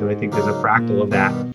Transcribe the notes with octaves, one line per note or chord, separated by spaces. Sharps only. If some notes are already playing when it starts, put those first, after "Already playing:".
Already playing: G#2
C#3 F#3 A#3 D#4
A#2
G2 B2 D#3 G3 B3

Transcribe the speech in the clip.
And i think there's a fractal of that